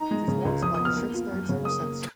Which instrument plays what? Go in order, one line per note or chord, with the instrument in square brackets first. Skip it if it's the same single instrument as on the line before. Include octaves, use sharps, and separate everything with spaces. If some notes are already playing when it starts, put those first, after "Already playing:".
Already playing: [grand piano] D#4 A#5
G#3
C#3
C#2
F2 D#6
D#6
B3
F6
A#3
F4
F#2
C#3
A#3 D#6
A#3